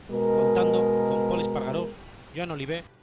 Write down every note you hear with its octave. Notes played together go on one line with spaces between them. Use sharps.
B2 G#3 A#4